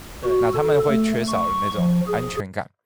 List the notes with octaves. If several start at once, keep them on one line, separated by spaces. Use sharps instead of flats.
F#4
A4
A3
C#6
F3
G#4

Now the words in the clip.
对，那他们会缺少了那种安全感，